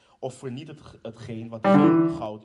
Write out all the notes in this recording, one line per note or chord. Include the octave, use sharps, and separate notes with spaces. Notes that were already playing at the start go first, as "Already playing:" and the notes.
G3
D3
E3